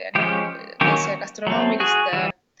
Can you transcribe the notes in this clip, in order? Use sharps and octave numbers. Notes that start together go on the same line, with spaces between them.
F3 G#3 C#4 G4
D#3 F#3 A#3 C#4 G4
F#4
F#3 A3 C4
F#4 G#4
E3 G3